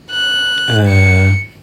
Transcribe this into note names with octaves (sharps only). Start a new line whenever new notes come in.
F#6
C#7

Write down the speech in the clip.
Uh,